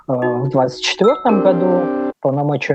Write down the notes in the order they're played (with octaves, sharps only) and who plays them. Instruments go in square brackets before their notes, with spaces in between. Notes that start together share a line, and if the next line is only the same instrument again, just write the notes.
[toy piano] D#4 F#4
F#5 E6
[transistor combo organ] C4 D4 G4 [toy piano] A#4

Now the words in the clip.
а, в 2024 году, полномочия